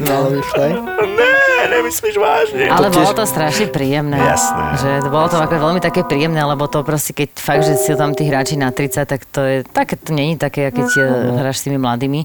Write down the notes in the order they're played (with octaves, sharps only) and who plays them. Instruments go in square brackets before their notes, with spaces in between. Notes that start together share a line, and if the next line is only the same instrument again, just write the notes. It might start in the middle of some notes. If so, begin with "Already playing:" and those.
[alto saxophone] G4
F3
B4
D#5
A#3
F#4
F4
D4
F5
F4
F#4
E4
[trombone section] C3 G3
[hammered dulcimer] G3 A#3 B3 G4
F3
[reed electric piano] F#4 G4 D#5
[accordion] B3
F#6
B2
B2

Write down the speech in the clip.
Finálový flight. Ne, nemyslíš vážne. Ale To bolo tiež- to strašne príjemné. Jasné, Že to bolo to jasné. ako veľmi také príjemné, lebo to proste, keď fakt, že si tam tí hráči na 30, tak to je, také to není také, keď eh, hráš s tými mladými.